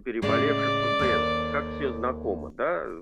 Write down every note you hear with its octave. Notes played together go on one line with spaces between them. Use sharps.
A2 C#3 G#3 D5
D#2 A4 C5